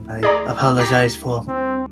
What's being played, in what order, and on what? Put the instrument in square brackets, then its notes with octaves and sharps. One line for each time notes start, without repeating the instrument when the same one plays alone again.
[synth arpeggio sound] G#4 D5 A#5
G4 A#5 B6
[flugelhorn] C4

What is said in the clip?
I apologize for